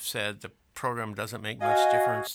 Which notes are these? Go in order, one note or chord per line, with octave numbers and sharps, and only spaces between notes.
F#4 D#5 F5 G#5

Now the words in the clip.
said the program doesn't make much difference.